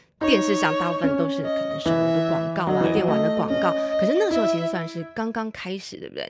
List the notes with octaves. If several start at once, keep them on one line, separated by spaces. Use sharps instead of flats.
D#4 C#5
C#4
D#5
E3 E5
F#3 D#5
E3
F#3
A3 D#5
C#4 D#5
D#5
E4 E5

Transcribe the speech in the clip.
电视上大部分都是可能手游的广告啦、电玩的广告。可是那个时候其实算是刚刚开始，对不对？